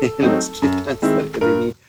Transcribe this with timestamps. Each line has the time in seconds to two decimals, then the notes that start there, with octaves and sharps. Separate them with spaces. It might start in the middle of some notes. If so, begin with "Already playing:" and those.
Already playing: A4
0.22 F#3 A3 C4 D#4
0.62 F#2
1.02 D#3 G#3 C4 E4
1.41 G2 A#4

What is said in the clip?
los que están cerca de mí